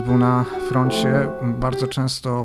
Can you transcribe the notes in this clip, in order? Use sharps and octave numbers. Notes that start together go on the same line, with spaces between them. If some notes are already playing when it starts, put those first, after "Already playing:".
Already playing: F#4
G4
F#4
F#4
A2 F3 A3 C4
G4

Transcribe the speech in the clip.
był na froncie. Bardzo często